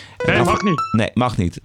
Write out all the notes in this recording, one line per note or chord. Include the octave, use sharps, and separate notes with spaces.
B4
F4
C#6
E6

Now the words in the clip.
En Nee, mag niet. Nee, mag niet.